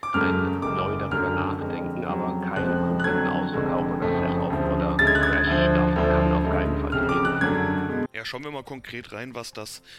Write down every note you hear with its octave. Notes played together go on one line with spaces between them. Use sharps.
D6
F#2 C#3 F#3 A3 F6
F#1 F#2 C#3 G#3 D6
F#2 D3 F#3 A3 F6
F2 D3 G#3
F2 C#3 F#3
F1 F2 C#3 F3 G#3 F#6
F#6
F2 D3 F#3 A3 G#6
F1 F2 D3 G#3
F#1 F2 C#3 F3 A3
D2 C#3 F3
D2 C#3 G#3 A6
G#6
F#6
G#6
D2 D3 F3
D2 D3 F3
D2 C#3 G#3
F1 F2 C#3 F6
D6
F#6
F#2 D3 F#3 A3 G#6
B2 G#3